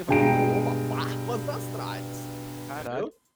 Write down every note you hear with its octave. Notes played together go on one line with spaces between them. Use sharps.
G2 B2 G#3 G5 A#5 D7